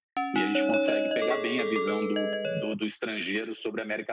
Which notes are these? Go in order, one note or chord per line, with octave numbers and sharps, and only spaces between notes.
C#4
D#4
C#5
C#5
D#5
C#5
D#5
A4
G#4
A4
A4
B4
D#5
D#5
C#5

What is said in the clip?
e a gente consegue pegar bem a visão do, do, do estrangeiro sobre a América